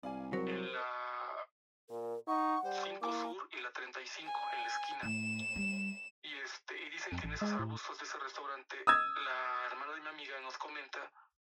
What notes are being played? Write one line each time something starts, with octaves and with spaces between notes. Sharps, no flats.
C2 D5 F5 G#5
F#3 C4 A#4
A#2 A#4
D#4 F#5 C#6
G3 C5
A#3 E4 D6
G#5
A2 E7
G3
F2
A1
G#3
A2
D#6 E6 G#6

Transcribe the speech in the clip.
en la 5 Sur y la 35, en la esquina. Y, este, y dicen que en esos arbustos de ese restaurante, la hermana de mi amiga nos comenta